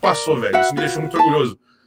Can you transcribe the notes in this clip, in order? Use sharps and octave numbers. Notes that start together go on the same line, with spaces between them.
A#4 D5
F#4 B4 E5 F#5
F4 F#4 B4
B4 A5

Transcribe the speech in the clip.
passou, velho. Isso me deixou muito orgulhoso.